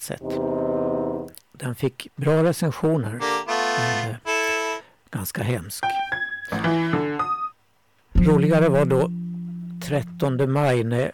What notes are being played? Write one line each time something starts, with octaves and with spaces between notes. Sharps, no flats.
E2 C3 D#4
D3 A#3 G4
A3 B3 F4
E4 A4
G5
G#6
A1
E3
D3
D#6
F3 D4